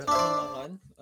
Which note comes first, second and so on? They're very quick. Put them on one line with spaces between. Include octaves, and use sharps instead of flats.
D4 E5 C5 D5